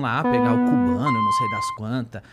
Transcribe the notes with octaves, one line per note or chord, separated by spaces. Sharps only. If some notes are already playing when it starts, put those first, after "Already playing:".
B3
C6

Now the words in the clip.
lá pegar o cubano, não sei das quantas.